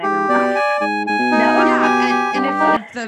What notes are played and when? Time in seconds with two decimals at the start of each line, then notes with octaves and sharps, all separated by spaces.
0.03 G#2 G4
0.29 B2 D5
0.55 G#5
0.81 G#2 G#5
1.07 G#2 G#5
1.19 B2
1.31 D#4
1.57 B2 G4
1.83 G#5
2.10 G4
2.34 G2 G4
2.60 D#4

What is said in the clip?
everyone else no. Yeah. And, and if, if